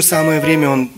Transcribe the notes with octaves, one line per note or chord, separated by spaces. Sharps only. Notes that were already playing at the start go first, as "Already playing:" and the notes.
D#5
B4